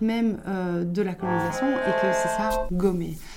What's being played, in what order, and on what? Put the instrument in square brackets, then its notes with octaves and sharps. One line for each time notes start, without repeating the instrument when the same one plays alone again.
[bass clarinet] G#2 [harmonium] A3 G4
[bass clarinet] G#3 [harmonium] C4
[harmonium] A3 C5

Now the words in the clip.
même de la colonisation et que c'est ça gommé.